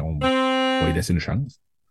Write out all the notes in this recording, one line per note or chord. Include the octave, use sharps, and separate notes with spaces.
C4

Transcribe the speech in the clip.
on va lui laisser une chance.